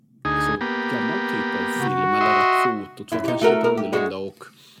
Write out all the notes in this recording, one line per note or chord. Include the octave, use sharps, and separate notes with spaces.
D2 D#4 G#4
A#3 B3 G4
F#4
D#5 E5 C6
F#2 E4
D#4 G4
A3 F#4 A#4
A#4
G4
G3 G#3 F#4